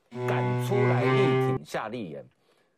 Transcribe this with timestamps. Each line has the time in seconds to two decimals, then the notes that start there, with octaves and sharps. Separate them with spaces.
0.14 B2
0.72 B2
1.02 C3